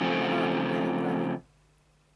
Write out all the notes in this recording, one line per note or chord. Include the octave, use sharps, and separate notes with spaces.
C#3 F3 A3 C4